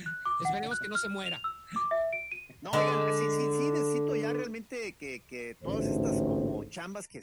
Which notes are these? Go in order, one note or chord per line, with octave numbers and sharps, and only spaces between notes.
F#6
D6
F#5
F#6
F6
F7
E6
D6
E5
D7
D#7
D3 G#3
A1 D2 G#2 A3 C5